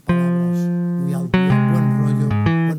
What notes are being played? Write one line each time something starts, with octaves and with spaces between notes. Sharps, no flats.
F3
F#3
C3 G#3
G#2
E3